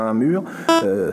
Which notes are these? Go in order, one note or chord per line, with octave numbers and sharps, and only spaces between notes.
E4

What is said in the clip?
un mur,